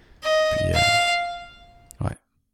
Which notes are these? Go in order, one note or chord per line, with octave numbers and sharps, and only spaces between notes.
D#5
F5